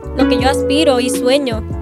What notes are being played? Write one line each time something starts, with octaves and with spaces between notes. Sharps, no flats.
C#4 B4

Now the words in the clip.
lo que yo aspiro y sueño,